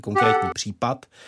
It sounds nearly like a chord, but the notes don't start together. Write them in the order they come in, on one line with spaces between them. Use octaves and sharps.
G4 F#5 A4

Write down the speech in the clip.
konkrétní případ,